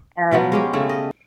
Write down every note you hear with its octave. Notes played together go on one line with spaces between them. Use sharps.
B2 F3 F#3 B3
G#3 C#4 G4
C#3 A3 E4
D#5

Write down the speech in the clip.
And